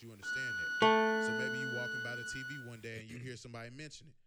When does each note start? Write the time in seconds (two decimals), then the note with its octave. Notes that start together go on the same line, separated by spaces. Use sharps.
0.24 F#6
0.82 A3